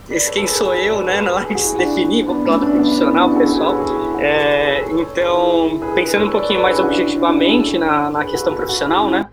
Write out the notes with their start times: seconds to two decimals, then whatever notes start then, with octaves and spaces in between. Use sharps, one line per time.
0.11 B4 D5
0.27 A4 C#5
0.37 A4
0.44 G#4 B4
0.55 G#4 B4
0.65 F#4 A4
0.77 A4 C#5
0.86 B4 D5
0.94 A4 C#5
1.02 G#4 B4
1.10 F#4 A4
1.45 G#4
1.55 F#4
1.64 E4 G#4
1.79 D4 F#4
2.28 B3 D4
2.45 A3 C#4
2.62 B3 D4
2.79 B3 D4
2.91 D4
2.96 C#4 E4
3.24 D4 F#4
3.31 G#4
3.36 F#4 A4
3.46 G#4 B4
3.58 A4 C#5
3.69 F#4 A4
3.80 E4 G#4
4.13 F#4 A4
4.25 G#4 B4
4.36 B4 D5
4.58 G#4
4.66 A4
4.73 B4
4.81 A4 C#5
5.04 C#5
5.14 G#4 B4
5.32 E4 G#4
5.82 G#4 B4
5.99 G#4 B4
6.16 A4 C#5
6.33 B4 D5
6.49 B4 D5
6.57 A4 C#5
6.67 G#4 B4
6.75 C#4 E4
6.83 D4 F#4
7.17 C#4 E4
7.28 D4 F#4
7.39 E4 G#4
7.50 A4 C#5
7.67 A4 C#5
8.17 G#4 B4
8.34 F#4 A4
8.51 F#4 A4
8.68 F#4 A4
8.85 E4 G#4
8.96 C#4 E4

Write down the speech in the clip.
esse quem sou eu, né, na hora de se definir, vou pro lado profissional, pessoal. É, então, pensando um pouquinho mais objetivamente na, na questão profissional, né?